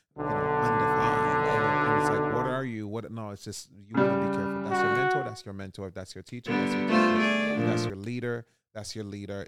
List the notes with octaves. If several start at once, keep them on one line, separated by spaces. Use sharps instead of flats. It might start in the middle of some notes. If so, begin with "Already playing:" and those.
B1 D3
C#3 G3
F#4
D3 G3 B3
A3 F4 C5
G#4 D5
A#2 F3 D4